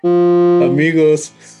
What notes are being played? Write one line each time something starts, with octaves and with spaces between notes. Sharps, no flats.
F3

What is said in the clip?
amigos,